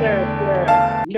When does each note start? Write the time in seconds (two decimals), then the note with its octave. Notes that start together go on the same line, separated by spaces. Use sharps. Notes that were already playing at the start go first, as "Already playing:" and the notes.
Already playing: E2 D3 A3 G5
0.68 F5 A5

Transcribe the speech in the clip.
é, que é, que